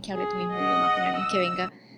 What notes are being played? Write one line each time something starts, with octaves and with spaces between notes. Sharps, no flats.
G#4
D#5 F#5
E6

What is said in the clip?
que hable tu mismo idioma, con alguien que venga